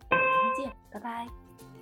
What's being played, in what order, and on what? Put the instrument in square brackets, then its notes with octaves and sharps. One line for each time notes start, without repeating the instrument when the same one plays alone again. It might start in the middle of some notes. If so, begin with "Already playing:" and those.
[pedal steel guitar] C5